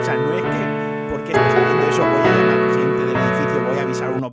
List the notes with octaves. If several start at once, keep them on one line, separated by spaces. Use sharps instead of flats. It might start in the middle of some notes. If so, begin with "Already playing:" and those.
Already playing: B2 A3 A4
D3 A3
B2 A3 G#4
F#4
F#4
E4
B2 F#3 A3 F#4
B2 F#3 A3